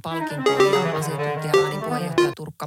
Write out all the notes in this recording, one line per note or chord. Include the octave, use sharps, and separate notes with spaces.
E4
D#4
D4
C4
C#4 G#4
C4
G3 G4
F#3 G#4
E3
D#3
D3
C#3
D3
D#3
F3 G4
F#3
G3
A3
B3
F3
E3
D#3 F4